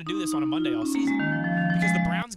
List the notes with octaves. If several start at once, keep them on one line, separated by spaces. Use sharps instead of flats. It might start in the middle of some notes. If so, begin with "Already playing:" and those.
D#4
D#4
F4
C#4
A#3
G#3
D#3
F3
F3
D#3
F3
G#3